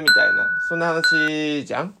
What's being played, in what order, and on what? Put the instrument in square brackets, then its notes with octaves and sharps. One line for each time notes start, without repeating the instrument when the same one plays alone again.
[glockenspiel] F#6
F#6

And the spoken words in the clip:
みたいな、そんな話じゃん？